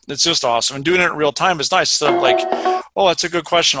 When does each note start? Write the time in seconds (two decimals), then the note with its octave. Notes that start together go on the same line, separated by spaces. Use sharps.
2.06 F3 F4
2.25 F#4 E5
2.52 E3
2.65 F#4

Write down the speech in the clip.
It's just awesome. And doing it in real time is nice. Instead of like oh that's a good question.